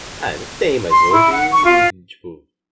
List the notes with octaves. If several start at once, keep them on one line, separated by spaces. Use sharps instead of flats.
C6
E4
F#5
C#6
F4